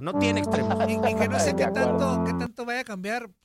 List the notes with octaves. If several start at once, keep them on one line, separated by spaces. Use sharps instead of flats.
G2 D4
G2 A3
G2
F2 G3
F2 A3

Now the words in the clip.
No tiene extremos. Y, y que no sé qué tanto, qué tanto vaya a cambiar.